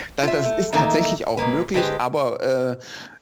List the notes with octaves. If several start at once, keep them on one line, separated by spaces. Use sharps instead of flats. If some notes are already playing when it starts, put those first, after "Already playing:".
F4 E5
A3
D#3 E3 A3 A#3 D#4
F#3 G#3 A#3 B4
G#2 D3 G#3 G4 B4 C5